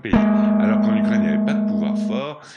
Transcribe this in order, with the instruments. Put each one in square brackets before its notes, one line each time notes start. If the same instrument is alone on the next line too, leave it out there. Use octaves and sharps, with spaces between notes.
[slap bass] G#3 A#3